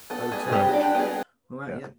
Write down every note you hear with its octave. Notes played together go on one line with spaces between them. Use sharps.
B3 A4
G3 G#4
G#4
G3 G4
D4 F#4
G4
B3 G#4